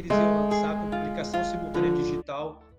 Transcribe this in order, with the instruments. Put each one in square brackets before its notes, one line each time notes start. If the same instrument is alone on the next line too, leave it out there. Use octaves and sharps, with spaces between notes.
[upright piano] G#3 [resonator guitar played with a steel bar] A3
[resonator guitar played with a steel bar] G#4
F4
F4
[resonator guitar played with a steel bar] D3 [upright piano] F3